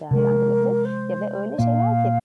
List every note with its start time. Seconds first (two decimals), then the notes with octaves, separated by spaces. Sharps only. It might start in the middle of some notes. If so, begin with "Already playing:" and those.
0.11 C3 F3 G#3 A#4
0.85 C5
1.58 A#2 A#3 F5